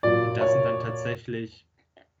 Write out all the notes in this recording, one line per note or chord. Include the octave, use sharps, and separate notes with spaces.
A#2 F#3 D5
C#5